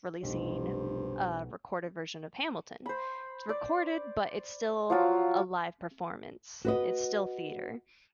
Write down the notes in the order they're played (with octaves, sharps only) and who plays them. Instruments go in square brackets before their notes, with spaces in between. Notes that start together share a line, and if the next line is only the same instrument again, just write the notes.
[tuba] F1 [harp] B1 [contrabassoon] G2 [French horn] C5
[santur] C5 B5
D5
F3 F#3 F4
[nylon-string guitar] F#4 B4 D#5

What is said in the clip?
releasing a recorded version of Hamilton. It's recorded, but it's still a live performance. It's still theater